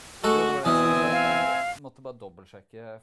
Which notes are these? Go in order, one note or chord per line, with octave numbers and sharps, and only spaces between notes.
G#3 A3 F#4 A4
E2 B2 E3 C4 E5 G#5 D#6
F5